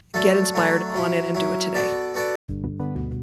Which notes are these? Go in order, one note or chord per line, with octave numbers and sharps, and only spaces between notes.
F#3 A3 D4 A4
F#3 A3 D4 A4
F#3 C#4 E4
F#3 C#4 E4
B3 F#4 A4 D5
B3 F#4 A4 D5